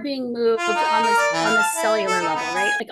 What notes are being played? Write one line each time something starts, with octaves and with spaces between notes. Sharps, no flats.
F4
D#4
A#4
D5
E3
F5
A5
E4
A4
D#4
B3
G#5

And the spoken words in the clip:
being moved on this on the cellular level right? Like